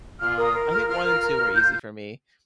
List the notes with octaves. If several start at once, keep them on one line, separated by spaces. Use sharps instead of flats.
F4 F6
A#4 D#6
A#4
F4 F6
F4 F6
A#4
A#4
F4
F4 G6